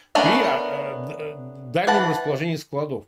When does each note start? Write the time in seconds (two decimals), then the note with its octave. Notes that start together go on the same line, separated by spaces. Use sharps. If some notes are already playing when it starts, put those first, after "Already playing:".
0.15 A3 B3 C#4 D4 A#4
1.87 E3 F#5 A5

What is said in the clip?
при а, э, дальнем расположении складов.